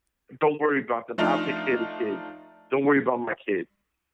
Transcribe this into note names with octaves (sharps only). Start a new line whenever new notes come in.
F3 A3 D4 D#4 F4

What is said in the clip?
don't worry about them. I'll take care of the kids. Don't worry about my kids.